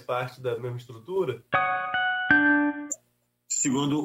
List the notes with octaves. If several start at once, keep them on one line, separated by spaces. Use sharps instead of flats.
C#5 F#5 D#6
F#5
D4 G6